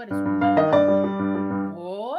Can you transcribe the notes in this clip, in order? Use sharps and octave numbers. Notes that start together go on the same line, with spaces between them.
G2
G2
G2 F5
D#3 D#5
G2 D5
G3
G3
G2
G3
G2